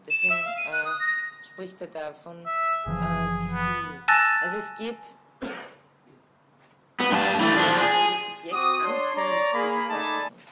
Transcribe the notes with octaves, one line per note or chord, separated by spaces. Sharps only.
E7
E5
F5
D#7
F#6
D#6
A#6
E5
F#1 E3 F3 G#4
B3
G#5 A5 E6 F#6 A6 A#6
B3
G2 A5
E3 A3
F3 D4
G#4
C4 F#4 D6 D#6
D4 C#5 C6
C#5 D5 A#5
A#3 G#4 B5
A3 D#4 D5 G#5 A5 B5